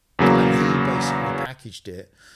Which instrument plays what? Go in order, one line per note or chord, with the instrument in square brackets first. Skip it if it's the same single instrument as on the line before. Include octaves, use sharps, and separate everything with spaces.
[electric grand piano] E2 C#3 F#3 A#3